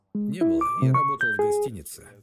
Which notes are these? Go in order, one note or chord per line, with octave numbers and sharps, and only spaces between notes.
G#3
E4
D6
C3
C#6
G6
G#4